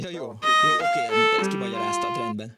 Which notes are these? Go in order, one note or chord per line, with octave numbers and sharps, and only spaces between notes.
D#5
F5
A4
G3
F4